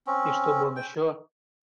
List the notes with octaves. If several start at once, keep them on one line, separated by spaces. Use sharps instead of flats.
C4 C#4
G5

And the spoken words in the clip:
и чтобы он еще